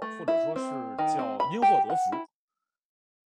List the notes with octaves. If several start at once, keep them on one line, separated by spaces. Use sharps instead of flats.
A3
E4
C4
D#3
C4
B5
G4
F#5
E4